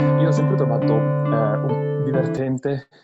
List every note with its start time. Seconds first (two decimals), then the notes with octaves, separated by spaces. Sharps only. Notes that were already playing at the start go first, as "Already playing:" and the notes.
Already playing: D3 C4
0.37 C4
0.82 D3
1.25 D4
1.69 A4
2.14 E3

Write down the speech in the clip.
Io ho sempre trovato eh, un, divertente